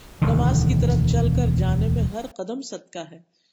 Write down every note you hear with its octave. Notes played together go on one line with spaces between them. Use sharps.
E1 D2 D3 D#3